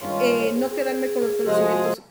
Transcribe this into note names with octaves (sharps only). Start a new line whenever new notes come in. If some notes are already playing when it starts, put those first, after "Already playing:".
Already playing: G2 D#3 G#3 C#4 F4
D#5
C#5
C5
G#4
G#4
C3 F3 G#3 G4
F#4
F#4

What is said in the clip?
eh, no quedarme con los conocimientos.